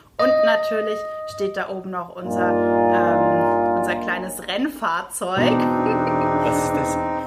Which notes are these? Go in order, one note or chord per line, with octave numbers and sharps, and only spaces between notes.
D#5
G2 A#2 D#4 F4
E2 B2 C4 D4 D#4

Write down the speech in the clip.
Und natürlich steht da oben noch unser, ähm, unser kleines Rennfahrzeug. Was ist das?